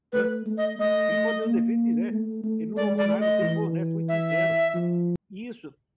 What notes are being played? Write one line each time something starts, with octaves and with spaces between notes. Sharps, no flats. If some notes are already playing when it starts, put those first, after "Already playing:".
A3 B4
A3
D#5
A3 D#5
A3
A#3
A3
A3
G#3 D5
D5
A3
D#5
E3
E5
F3